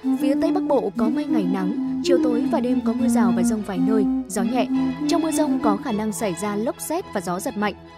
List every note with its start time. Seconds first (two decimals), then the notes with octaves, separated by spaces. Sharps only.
0.04 C4
0.19 D4
0.96 A#3
1.06 D#4
1.11 D4
1.28 D#4
1.43 C4
1.59 D4
1.74 C4
2.05 F4
2.15 D#4
2.28 D4
2.40 C4
2.51 A#3
2.66 C4
2.82 A#3
2.98 A#3
3.75 C4
4.36 A#3
4.53 C4
4.68 C4
4.99 D4
5.30 D4
5.46 C4
5.61 D4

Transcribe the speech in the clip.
Phía Tây Bắc Bộ có mây ngày nắng, chiều tối và đêm có mưa rào và rông vài nơi, gió nhẹ. Trong mưa rông có khả năng xảy ra lốc xét và gió giật mạnh.